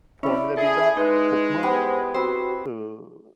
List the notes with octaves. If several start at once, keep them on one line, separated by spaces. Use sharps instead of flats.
C#4 E4 D5
G#4 A4 E5
G#3 D#4 B4
B3 G4 G#4 C5
C4 F#4 B4 C5